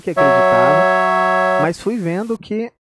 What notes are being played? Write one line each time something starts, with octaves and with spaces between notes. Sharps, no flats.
F#3 C#5 E5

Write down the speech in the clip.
que acreditava, mas fui vendo que